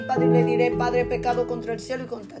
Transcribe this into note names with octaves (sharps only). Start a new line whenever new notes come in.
E3 G#4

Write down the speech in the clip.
padre y le diré, Padre, he pecado contra el cielo y contra